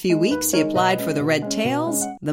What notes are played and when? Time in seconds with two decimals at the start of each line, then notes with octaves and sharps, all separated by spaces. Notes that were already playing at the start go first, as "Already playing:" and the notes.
0.09 D#3 G#3 D#4
0.31 D#2 B4
0.53 D#3 G#3 D#4 A#4 C#5
0.75 B2 B4 D#5
0.98 G#3 C#4
1.20 B2
1.42 G#3 C#4
1.64 B2
1.86 G#3 C#4
2.01 F#5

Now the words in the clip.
few weeks, he applied for the Red Tails, the